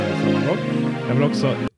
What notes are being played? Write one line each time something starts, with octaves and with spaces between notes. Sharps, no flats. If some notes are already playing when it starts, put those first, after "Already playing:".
Already playing: D#3 G#3 C#4 F4 C5
C3 D#3 A#3
A#2 G#3 C4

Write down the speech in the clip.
en och samma gång. Jag vill också